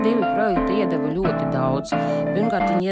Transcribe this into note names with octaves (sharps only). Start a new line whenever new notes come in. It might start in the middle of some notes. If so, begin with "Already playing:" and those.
Already playing: D3 A3 C4
F5
D3 A3 C4
C3 E3 A3 D4 E5
C3 E3 A3 D4 F5
D5
D5
F5
A2 G3 D4 F5